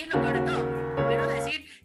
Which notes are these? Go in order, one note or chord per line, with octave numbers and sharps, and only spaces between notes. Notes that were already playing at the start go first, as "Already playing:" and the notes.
D#2 C#3 A#3 F#4
F#4
A#4
C#2 C#3 A#3 C#5
A#4
C#5